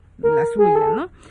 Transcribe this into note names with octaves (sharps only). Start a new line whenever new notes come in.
A#4
G#4
A4